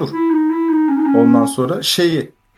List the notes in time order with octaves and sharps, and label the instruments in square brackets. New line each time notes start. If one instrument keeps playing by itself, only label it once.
[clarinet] E4
D#4
E4
D#4
C#4
D#4
C#4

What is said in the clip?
dur. Ondan sonra şeyi